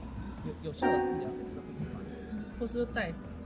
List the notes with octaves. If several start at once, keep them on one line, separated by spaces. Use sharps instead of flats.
B3 C4 D4 F#4 G5 A#5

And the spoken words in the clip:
有有效的治疗给这个病患，或是带